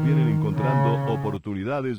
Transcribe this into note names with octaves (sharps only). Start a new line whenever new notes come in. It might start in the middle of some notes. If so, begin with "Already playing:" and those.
Already playing: D#3
C#3